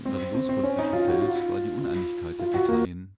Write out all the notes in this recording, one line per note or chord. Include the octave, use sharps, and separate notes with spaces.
C4
C4
C4
C#4
D#4
F4
F#4
F4
F4
F4
F#4
A#3